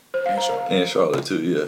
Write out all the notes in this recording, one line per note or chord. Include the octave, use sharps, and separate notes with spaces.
C5
F5
A#5
A#4